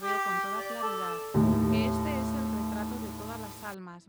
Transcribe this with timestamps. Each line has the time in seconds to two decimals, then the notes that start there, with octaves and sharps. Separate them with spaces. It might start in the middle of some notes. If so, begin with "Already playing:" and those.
0.03 G4
0.58 D5
0.83 A4
1.34 D#2 A2